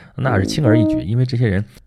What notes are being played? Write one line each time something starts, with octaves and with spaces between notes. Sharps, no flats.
G#1
D#4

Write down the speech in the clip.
那是轻而易举，因为这些人